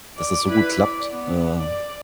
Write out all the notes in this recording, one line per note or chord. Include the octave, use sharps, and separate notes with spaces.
D5
E4 B4
D5
B3
D5